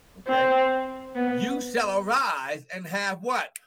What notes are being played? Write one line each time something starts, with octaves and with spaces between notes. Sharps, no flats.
C4
B3